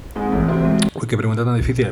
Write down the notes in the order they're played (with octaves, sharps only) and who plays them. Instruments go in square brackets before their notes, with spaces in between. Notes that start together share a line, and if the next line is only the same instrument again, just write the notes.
[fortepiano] G#2 G#3 [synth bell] C4
[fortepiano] A2 A3 [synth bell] E3
[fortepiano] C3 C4 [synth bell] F#4
[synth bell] G#3